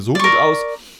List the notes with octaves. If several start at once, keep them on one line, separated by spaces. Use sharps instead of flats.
A#4 D5 C#6